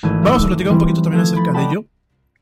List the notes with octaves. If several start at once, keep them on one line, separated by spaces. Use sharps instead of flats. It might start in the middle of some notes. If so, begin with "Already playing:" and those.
G#1 E3 A3 A5 G#6 D#7
F#1 E5 D6 E6
E3 G3 C4
F3 A3 A4 G#6
B5 G6 A6
D5 D#5 F#5 G5 A5 B5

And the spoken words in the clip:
Vamos a platicar un poquito también acerca de ello.